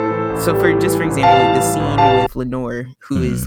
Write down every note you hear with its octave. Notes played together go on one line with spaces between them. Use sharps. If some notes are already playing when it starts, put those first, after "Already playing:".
Already playing: A2 A4 C5
E3
A1
G3
A2
E3
A1
G3 F5 A5
A2
E3
A1
G3 F5 A5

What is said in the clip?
so for just for example, like the scene with Lenore, who is Mhm.